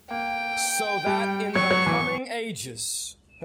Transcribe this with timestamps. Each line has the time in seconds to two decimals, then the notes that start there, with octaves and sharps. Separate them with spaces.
0.10 A#3 G5
1.06 G3
1.55 F#3 C#6
1.71 F#3
1.86 E3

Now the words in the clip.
So that in the coming ages,